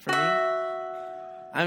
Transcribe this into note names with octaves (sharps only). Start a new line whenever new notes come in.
F#4 E5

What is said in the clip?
for me. I